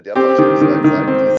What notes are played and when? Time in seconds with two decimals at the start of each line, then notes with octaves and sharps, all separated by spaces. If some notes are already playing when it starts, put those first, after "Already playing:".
0.15 C4 G4
0.38 D#3
0.61 D#3
0.84 D#3
1.08 C4